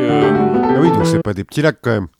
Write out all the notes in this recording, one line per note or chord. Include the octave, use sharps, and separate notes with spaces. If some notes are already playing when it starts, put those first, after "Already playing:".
Already playing: D4
D3 F#4
A3 G4
G3 F#4
B3
A4
C3 G4
E3 A4
E3 B4